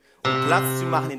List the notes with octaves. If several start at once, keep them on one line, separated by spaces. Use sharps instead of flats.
C3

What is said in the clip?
und Platz zu machen in